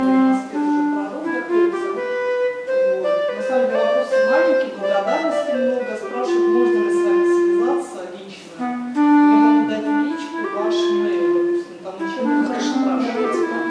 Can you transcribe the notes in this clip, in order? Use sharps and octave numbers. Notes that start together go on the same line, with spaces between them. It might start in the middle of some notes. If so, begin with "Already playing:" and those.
Already playing: C4
D4
E4
F4
G4
B4
C5
D5
B4
C5
C5
D5
C5
D5
E5
D5
D5
C5
B4
G4
F4
B3
D4
D4
E4
E4
G4
G4
F4
E4
D4
B3
D4
C4
B4
A4
G4
F4
E4